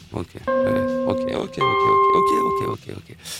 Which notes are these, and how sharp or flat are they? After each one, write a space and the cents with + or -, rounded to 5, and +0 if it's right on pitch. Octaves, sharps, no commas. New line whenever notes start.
B3 +0 C5 +25
G4 +5 C6 +20